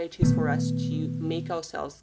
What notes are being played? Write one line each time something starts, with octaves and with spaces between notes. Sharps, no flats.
A#2 D#3 A3 B3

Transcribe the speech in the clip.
it is for us to make ourselves